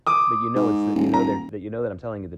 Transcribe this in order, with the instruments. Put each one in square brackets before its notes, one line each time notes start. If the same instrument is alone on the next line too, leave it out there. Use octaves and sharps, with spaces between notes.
[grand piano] D6 D#6
[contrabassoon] G#2
D#1
[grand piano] A#5